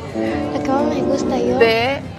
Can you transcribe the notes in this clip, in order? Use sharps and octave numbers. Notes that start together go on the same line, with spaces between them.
A2
D3
A#2
D2
B1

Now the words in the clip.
Lo que más me gusta yo. de